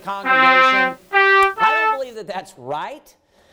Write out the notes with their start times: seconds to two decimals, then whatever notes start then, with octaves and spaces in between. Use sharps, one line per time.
0.24 C4
1.13 G4
1.58 A4